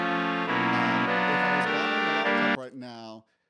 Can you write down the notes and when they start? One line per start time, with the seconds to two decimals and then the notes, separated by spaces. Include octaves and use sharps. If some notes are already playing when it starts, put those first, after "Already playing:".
Already playing: F3 A3 C#4 F4
0.46 B2 F#3 A#3 C#4 E4
1.04 F#3 B3 D4 F4
1.63 A3 D4 G4 A#4
2.23 G3 A#3 D4